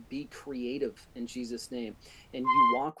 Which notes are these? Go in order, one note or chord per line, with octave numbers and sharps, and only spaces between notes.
C6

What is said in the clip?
be creative in jesus name and you walk